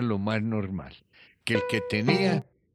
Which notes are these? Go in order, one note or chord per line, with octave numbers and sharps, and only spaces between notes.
B4
C2 G3 G4 A#4 F5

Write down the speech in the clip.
lo más normal. Que el que tenía,